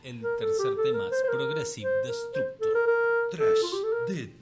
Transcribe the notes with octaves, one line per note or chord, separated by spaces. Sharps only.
A#4
A4
G4
A4
A#4
C5
C5
A#4
C5
A#4
C5
A4
A#4
A#4
A4
F4
G4
A4
A#4